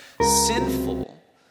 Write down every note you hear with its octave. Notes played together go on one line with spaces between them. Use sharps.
C#2 A#4
C3 F#3 C4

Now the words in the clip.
sinful,